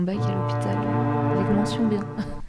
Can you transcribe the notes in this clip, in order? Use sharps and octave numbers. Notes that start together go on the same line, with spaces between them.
A#2 D3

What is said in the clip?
bac à l'hôpital avec mention bien.